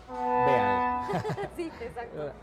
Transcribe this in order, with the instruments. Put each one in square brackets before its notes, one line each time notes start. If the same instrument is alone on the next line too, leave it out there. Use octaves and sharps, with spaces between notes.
[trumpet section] B3 B4 A5